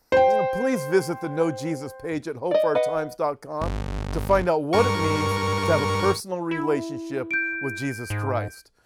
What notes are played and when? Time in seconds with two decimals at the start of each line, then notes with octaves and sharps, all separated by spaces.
0.12 C5 G5
2.51 D5 D#5
2.75 B4 D#5 F#5
3.61 G1
4.73 G2 A#4 C#6
6.51 E4
7.31 G6 D7
8.10 G#2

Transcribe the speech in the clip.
Mm, please visit the Know Jesus page at hopeforourtimes.com to find out what it means to have a personal relationship with Jesus Christ.